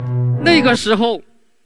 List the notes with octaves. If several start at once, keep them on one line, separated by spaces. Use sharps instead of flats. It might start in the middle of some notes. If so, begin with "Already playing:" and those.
Already playing: B2
C#3 G#3 B3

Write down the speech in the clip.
那个时候，